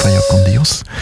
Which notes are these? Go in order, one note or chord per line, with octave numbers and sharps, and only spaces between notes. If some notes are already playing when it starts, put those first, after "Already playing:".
Already playing: C#5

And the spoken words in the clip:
Payo Condios.